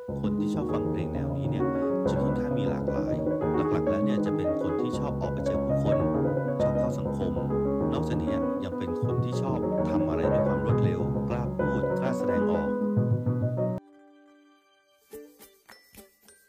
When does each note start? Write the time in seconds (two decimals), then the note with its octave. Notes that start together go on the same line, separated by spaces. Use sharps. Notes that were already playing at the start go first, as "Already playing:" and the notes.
Already playing: B4
0.08 C#2
0.24 G#3
0.38 D#3
0.54 D#2
0.61 F#4
0.69 D#2 G#4
0.84 D#2
0.98 D#2
1.15 C#3
1.30 C#3
1.44 D#2
1.60 C#4 F#4
1.75 C#4
1.82 G#4
1.90 F#3
2.05 C#2 B4
2.16 B3 C#5
2.28 B4
2.35 B3
2.51 C#3
2.66 C#2
2.81 C#3
2.88 B4
2.96 D#3 C#5
3.07 D#2 D#5
3.18 C#5
3.26 D#3 B4
3.31 C#5
3.41 D#2 G#4
3.54 D#3 F#4
3.64 G#4
3.72 D#2
3.87 G#2 C#5
4.02 G#3
4.10 G#4
4.17 D#3 B4
4.25 G#4
4.32 D#3
4.44 C#4 D#5
4.53 C#5
4.61 D#3 B4
4.69 G#4
4.78 B3 F#4
4.93 C#2
5.09 C#2
5.23 C#2 B4
5.38 C#3
5.46 C#5
5.54 C#2
5.69 C#3 D#5
5.85 D#2 D#5
5.92 C#5
5.99 D#2
6.14 C#3 G#4
6.25 B4
6.30 C#3
6.37 B4
6.44 B3 C#5
6.59 C#2 D#5
6.75 B3 D#5
6.83 C#5
6.90 C#2
7.05 C#2
7.21 B3
7.36 C#2
7.50 G#3 G#4
7.65 C#4
7.80 D#2
7.96 D#2
8.11 D#2
8.27 C#4
8.42 B3
8.56 B3
8.72 B3
8.87 B3 G#4
9.02 B2 G#4
9.09 F#4
9.18 B2
9.32 F#3 G#4
9.48 D#2
9.55 G#4
9.62 F#3
9.71 D#5
9.78 D#2 C#5
9.89 C#5
9.93 D#3
10.00 C#5
10.08 D#2 G#4
10.23 C#2 C#5
10.31 D#5
10.38 C#2 C#5
10.46 B4
10.54 G#3
10.69 B2 G#4
10.84 B2
10.99 C#2
11.15 C#2
11.29 C#2
11.44 F#3
11.59 C#2 B4
11.75 C#3
11.83 B4
11.90 F#3
12.05 B3 C#5
12.20 B3
12.28 B4
12.35 G#3
12.41 G#4
12.51 G#3 B4
12.66 B3
12.81 G#3
12.97 B2
13.11 B2
13.26 B2
13.41 B2 D#5
13.57 F#3 D#5